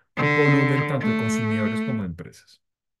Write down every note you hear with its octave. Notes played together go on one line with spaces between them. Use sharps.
D3
A3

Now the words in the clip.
volumen tanto de consumidores como de empresas.